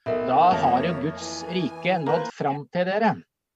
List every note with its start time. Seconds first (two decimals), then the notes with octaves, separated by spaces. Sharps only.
0.06 B1 A4 A#4 E5
0.33 E2 D#4
0.51 F2 A3 A#3 C#5
1.17 E3 G#5
2.07 A#3 F4 B4 C5 A#5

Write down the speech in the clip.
da har jo Guds rike nådd fram til dere.